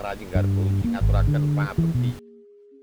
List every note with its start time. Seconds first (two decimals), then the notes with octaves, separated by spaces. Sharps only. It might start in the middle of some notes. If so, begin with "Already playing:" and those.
0.35 G2
0.84 A#3
1.01 G#1
1.27 D3
1.78 E3
1.95 B2